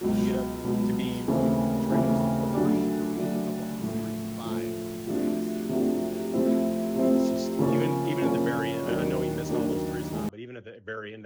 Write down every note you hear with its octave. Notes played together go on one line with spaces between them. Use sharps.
C#2 B2 F#3
C#2 B2 F#3
D#2 C#3 E3 A3 C4
D#2 C#3 E3 A3 C4
D3 F#3 A3 D4
D3 F#3 A3 D4
A2 F3 A3
A2 F3 A3
C3 F3 A3 D4 F#4
C3 F3 A3 D4 F#4
C3 F3 A3 C4 E4
C3 F3 A3 C4 E4
C#3 F3 A#3 C#4
C#3 F3 A#3 C#4
D#2 D#3 F#3 A#3 D4
D#2 D#3 F#3 A#3 D4
E3 G#3